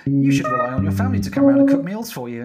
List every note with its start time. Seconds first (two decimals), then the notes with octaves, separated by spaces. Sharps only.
0.06 C#3
0.44 D#5
0.78 G2
1.36 C#4